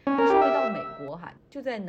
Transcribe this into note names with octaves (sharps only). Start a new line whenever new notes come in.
C#4
A#4
G4
E5